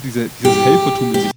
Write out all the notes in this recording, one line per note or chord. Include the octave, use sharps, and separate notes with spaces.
G4
G4